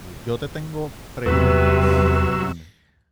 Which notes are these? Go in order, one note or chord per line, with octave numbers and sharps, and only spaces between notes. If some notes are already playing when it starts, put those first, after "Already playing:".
E2 G2 C3 F#3 B4 E6